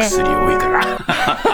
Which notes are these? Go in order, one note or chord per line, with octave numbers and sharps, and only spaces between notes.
C#3 G3 A#3 F#4
B2 G3 A#3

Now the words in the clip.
薬多いから。